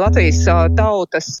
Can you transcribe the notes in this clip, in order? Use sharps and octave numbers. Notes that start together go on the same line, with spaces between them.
E2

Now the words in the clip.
Latvijas tautas